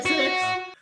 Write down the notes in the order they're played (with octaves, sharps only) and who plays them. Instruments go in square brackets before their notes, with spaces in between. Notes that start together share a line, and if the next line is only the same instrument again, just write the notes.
[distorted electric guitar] F#4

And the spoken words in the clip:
physics. Oh.